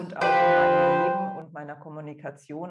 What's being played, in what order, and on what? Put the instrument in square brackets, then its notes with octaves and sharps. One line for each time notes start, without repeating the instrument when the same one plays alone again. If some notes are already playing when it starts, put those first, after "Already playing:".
[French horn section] F3 [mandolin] G4 [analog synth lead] B4 [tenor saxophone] C5